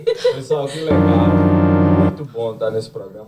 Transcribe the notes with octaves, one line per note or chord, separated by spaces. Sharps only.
F#2 D#3 F3 D4